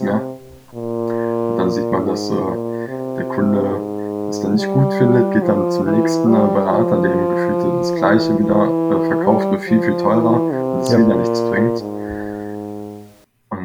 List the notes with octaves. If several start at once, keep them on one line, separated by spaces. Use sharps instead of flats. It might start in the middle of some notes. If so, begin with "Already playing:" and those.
Already playing: C3
A#2
G#2
A#2
C3
G#2
G3
F3
E3
G3
F3
E3
E3
G3
F3
E3
C3
A#2
G#2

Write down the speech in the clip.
mehr. Und dann sieht man, dass äh, der Kunde das dann nicht gut findet, geht dann zum nächsten äh, Berater, der ihm gefühlt das Gleiche wieder äh, verkauft, nur viel, viel teurer und es ja. wieder nichts bringt. Und